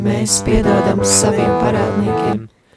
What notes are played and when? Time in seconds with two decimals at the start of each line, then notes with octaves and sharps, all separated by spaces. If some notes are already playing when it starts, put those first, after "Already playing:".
0.26 G2
0.62 E3 B3
0.98 G2 B4
1.22 A4
1.35 E3 B3
1.46 B4
1.70 G2 A4
2.06 E3 B3 A4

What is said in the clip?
mēs piedodam saviem parādniekiem,